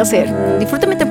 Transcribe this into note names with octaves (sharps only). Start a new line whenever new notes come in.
A3
F#2
G2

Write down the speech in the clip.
hacer. Disfrute mientras